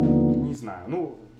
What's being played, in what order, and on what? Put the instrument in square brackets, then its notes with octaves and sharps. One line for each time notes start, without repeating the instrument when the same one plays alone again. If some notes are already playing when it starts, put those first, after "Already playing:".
Already playing: [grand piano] D#2 D3 F3 B3 D#4